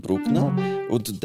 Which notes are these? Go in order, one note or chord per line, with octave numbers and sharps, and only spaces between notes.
D4
A#3
C#3
F#3
G4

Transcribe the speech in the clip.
Bruckner. Und